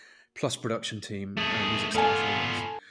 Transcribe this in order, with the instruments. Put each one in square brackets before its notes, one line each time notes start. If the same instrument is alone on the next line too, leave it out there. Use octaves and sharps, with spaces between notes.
[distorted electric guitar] A3 G#4
[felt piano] A3 G#5 [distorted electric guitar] B3 F4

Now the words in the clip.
plus production team, uh, music staff, all this.